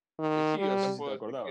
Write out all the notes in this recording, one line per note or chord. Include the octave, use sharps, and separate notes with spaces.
D#3
G3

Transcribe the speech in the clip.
Eh, sí, yo te puedo